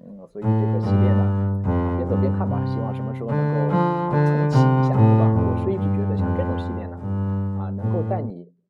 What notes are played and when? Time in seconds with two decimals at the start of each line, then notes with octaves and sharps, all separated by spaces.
0.42 A2
0.83 G2
1.64 F2
2.06 G2
2.47 C3
3.29 D3
3.70 F3
4.11 D3
4.52 C3
4.93 A2
5.34 F2
5.74 G2
6.16 F2
6.99 G2
7.80 A2